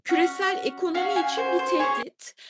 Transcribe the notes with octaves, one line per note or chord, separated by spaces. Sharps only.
C#4 F#4 F#5
C#4 F#4 F5
G#5
C5
C5
C#4 G#4 C#5